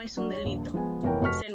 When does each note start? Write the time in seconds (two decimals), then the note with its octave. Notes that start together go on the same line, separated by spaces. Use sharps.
0.17 F#3 D4
0.32 C#5
0.44 D#1 A#1
0.74 F3 G#3 B3 G#5
1.03 F1 E3 B3 A#4 C#5 G5
1.22 F1 F#4 C#6 F6 B6